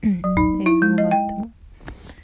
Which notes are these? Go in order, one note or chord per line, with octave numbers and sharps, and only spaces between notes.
F#3
D#4
E4
G#3
D#5
G5